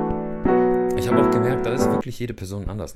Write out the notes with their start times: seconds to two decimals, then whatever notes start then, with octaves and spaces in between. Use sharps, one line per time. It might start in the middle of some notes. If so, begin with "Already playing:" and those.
Already playing: E3 A3 D4 F#4
0.45 B2 F#3 B3 F#4
1.11 A2 F#3 B3 E4
1.79 A2 G3 B3